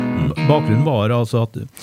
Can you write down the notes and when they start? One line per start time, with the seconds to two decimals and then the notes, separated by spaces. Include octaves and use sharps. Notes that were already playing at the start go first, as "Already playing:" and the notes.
Already playing: B2 G#3 B3 D#4
0.37 D#3 A#3 D#4